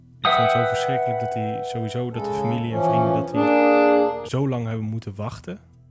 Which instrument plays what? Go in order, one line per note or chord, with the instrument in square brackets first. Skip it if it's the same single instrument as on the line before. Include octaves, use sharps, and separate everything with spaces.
[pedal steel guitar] B4 E5 F#5 G5 D#6
[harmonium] C#3 G#3 A4
E3 F3 C#4
[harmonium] A#3 G#4 [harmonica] D4